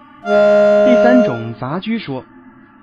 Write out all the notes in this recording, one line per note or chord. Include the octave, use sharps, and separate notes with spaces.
G#3 F5